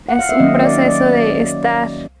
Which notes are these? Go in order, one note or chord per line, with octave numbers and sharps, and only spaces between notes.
F#5
F5
E5
D#3 F#3 A#3 C#4 D#5
D5
D5